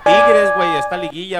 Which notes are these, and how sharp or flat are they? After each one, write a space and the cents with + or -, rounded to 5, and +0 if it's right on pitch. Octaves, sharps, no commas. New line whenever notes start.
D5 +0 G#5 +0